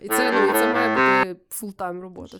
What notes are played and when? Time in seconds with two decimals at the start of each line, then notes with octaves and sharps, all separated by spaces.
0.10 A2
0.32 G2
0.47 G2
0.53 A2
0.74 A2
0.96 C3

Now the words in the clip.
І, це, ну, і це має бути full-time робота.